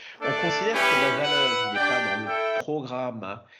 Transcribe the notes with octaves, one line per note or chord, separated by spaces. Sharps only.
A3 D4 A4 D5
G3 C#4 E4 G4 B4
E4 B4 F#5
D4 G4 D5 G5
E4 A4 E5 G5